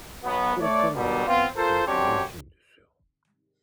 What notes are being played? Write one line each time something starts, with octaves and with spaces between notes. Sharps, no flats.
B1 F#3 B3
A3 C#5 D5
B2 D3 D#3 F#3 G3
B3 C4 F4
F4 A4 A#4 C5
F#2 C4 D4 G4 C#5